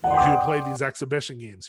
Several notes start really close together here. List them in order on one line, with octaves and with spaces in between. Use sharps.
F#5 D5 C6 G5 D6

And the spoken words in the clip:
Yeah. He would play these exhibition games.